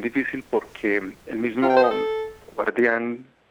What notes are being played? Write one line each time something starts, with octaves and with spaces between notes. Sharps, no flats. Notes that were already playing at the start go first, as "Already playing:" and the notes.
F4
G5
C5
D#5
A4